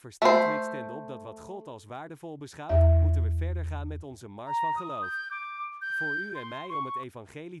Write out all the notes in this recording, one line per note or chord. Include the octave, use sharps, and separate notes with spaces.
A3 C5
E2 E5
A#5
D#6
G6
D6
G6
C6
C#6